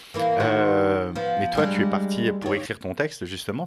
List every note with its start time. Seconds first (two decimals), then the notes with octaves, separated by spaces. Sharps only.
0.14 E3 A#3 E4
0.40 D#3 F#4 C5
1.16 F3 B3
1.55 G3 G#3 D4
2.42 D#2 C#5